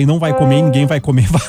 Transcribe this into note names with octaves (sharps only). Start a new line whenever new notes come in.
C4